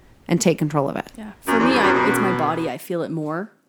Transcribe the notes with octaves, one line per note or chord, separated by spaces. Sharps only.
F#2
E2
G2
F#2
B2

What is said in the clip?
and take control of it. Yeah. For me, I it's my body. I feel it more.